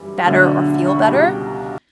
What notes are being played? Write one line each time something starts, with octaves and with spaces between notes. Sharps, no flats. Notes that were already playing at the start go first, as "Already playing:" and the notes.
Already playing: G1 F#2 E3 G3 B5
E1 D2 D3 F#3
C#6
B5
C#2 B2 G3 A#5
G5
A#5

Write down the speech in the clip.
better or feel better.